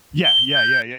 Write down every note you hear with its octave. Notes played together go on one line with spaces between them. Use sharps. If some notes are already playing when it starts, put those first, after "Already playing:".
G7
G6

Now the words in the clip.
Yeah, yeah, yeah, yeah.